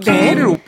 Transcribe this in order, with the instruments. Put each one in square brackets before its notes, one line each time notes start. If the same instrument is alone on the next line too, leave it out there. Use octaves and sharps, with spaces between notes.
[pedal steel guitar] D3 F3 G#3 C4 F5 G#5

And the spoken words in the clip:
네. 케이윌